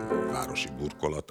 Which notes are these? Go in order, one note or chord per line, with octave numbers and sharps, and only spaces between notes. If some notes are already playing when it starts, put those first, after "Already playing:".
Already playing: A2
F#3 A3 C4
C3